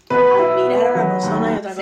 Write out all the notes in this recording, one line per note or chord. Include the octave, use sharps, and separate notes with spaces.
B2 B4
E4
B3
F#3
D#2